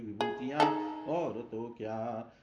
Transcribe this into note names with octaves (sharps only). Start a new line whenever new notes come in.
G#4
D#4 G#4 A4